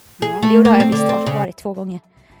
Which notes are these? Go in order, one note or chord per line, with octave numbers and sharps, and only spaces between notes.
G#4
A3
A#3
C4
D3
C4
C#3